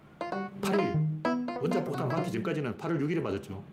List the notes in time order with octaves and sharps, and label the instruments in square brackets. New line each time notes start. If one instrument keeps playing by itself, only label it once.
[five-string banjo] F4
[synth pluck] G3 [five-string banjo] F#4
[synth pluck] G3
[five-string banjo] E4
F4
[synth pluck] D#3
[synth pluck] B3 [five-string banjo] E4
[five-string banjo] F4
[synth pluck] B3
[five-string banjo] F4
[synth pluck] C3
[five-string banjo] F#4
E4
[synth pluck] F#3 [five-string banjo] F4